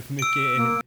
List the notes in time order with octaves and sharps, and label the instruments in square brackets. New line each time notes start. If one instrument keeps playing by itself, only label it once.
[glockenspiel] E6 D7
[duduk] A#3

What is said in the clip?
för mycket